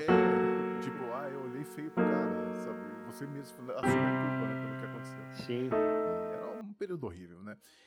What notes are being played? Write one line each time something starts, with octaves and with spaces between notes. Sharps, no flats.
F#3 A#3 F#4 A4
F#3 A#3 D#4 A4
C3 G3 C4 G4
A3 D#4 A4